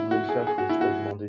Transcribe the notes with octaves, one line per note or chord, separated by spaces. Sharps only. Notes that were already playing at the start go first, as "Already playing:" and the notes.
Already playing: E4
F#4
G#4
G#4
F#4
E4
F#4